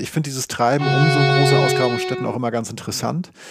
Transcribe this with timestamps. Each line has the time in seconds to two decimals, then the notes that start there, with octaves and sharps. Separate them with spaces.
0.81 C#3 F#4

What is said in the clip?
Ich finde dieses Treiben um so große Ausgrabungsstätten auch immer ganz interessant,